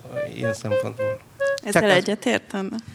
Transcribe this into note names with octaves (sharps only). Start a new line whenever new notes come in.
D5
C#5
C5
C5
C#5